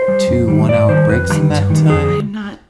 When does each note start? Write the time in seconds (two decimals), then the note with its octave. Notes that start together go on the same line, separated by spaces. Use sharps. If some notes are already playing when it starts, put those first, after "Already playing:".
Already playing: C5
0.08 G3
0.27 F2
0.48 D#3 G3
0.68 G#2 D5
0.89 D#3 G3 C5
1.09 F2 B4
1.30 D#3 G3
1.49 G2
1.70 D#3 G3
1.90 F2 G#4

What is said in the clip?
two one hour breaks in that don't- time. I'm not.